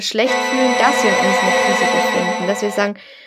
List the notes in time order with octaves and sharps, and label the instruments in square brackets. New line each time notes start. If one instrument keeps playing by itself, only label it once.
[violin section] A3 B3 C5 F#5 B6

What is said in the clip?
schlecht fühlen, dass wir in uns eine Krise befinden. Dass wir sagen,